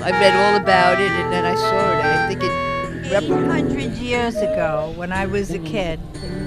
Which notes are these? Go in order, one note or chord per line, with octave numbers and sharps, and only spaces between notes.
A#4 G#5
G4 E5
A4
E5
G5
C#5
E2 C#4 F#4 A4
D#5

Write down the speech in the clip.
I read all about it, and then I saw it, and I think it. rep- 800 years ago, when I was a kid,